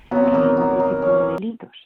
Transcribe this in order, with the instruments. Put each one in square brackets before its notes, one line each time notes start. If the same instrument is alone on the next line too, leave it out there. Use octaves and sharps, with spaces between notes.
[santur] F#3 [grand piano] B3
[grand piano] C4
B3
[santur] A#3 D#4
F#3
A#3 D#4
C#4